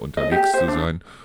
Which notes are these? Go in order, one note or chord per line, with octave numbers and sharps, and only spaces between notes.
D#5
G4
C5
D4